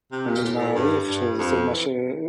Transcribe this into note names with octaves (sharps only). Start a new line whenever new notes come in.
C3
A#2
A2
A2
G2
G2
F2
E3